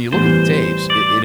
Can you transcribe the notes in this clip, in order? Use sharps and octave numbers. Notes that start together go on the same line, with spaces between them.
A2 E3 G3 B3 C5
D5